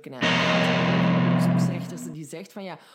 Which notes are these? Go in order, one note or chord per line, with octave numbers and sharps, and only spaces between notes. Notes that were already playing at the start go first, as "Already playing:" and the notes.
C3 F3 B3 A#4 C#5 D#5